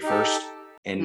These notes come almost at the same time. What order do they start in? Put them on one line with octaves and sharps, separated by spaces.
D#4 G4 A4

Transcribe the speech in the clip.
1st. And mm-hmm.